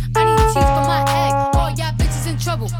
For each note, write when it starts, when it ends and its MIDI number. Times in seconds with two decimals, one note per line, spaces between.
0.15 0.50 69
0.56 1.71 61